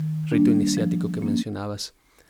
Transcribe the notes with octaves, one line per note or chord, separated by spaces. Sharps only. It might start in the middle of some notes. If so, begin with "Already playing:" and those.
Already playing: D#3
G3 A#3 D4
F3
A#3 C#4